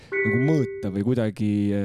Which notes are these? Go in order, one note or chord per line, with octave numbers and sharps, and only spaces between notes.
G4 F#6 B6 C#7